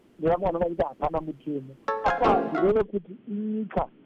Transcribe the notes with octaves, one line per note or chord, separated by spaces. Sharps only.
A4 C#5
C5 F5 G#5
F3 A3 A#3 C#4 F4 G4
F#4 E5 F5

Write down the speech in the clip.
nevamwe vanova kuti hapana mutemo. Asi hazvireve kuti nyika